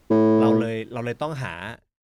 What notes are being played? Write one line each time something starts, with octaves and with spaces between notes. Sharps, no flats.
A2